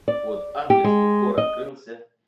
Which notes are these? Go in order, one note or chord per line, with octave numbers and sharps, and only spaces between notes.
D5
G4
G#3
D#5